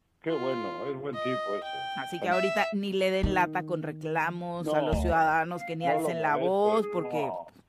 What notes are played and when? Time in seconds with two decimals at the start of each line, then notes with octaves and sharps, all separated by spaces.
0.28 F4
1.14 D#5
1.64 G5
2.31 E5
3.23 D#3
4.93 D2
5.53 F5
5.80 F5
6.01 E5
6.59 G#4
6.80 G#4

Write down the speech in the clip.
Qué bueno, es buen tipo ese. Así que ahorita ni le den lata con reclamos a los ciudadanos que ni alcen la voz, porque